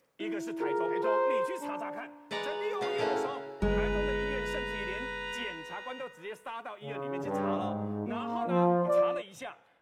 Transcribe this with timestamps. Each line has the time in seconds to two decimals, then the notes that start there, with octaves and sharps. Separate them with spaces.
0.20 E4
0.61 F4 G#4 A#4
1.03 C5 A#5
1.61 D4
2.31 G#3 B4 D5 F#5 A#5
2.81 C#3 B3 B4 F5
2.98 A3 A#3 C#4 E4 F#4
3.62 G1 G#3 B4 A#5
6.84 C#3
7.24 G2
7.60 G#2
8.07 A#3
8.47 F3
8.87 D5